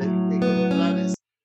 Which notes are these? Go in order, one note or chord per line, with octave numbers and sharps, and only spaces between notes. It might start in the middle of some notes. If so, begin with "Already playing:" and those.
Already playing: A2 F#3
B3
C#4